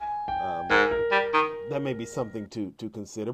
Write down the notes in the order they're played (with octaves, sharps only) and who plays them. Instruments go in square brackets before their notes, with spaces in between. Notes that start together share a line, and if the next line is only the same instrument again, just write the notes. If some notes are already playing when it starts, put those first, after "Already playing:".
Already playing: [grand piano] G#5
G5
[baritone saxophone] G#2 [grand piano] A#4
[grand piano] A#4
[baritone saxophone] G3
D#3